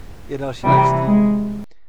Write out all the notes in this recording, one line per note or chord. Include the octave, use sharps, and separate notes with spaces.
C3 E3 G3
G#3